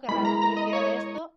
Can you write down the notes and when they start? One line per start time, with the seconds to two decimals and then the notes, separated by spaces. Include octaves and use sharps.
0.08 G#3 B3 E4 A#4 B5
0.25 A#5
0.42 A#5
0.57 D#5
0.73 C#5